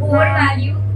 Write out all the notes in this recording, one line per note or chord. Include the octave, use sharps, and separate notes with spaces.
C#4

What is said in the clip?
core value